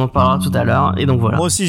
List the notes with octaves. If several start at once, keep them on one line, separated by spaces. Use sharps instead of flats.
F#2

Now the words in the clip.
en parlera tout à l'heure. Et donc voilà. Moi aussi,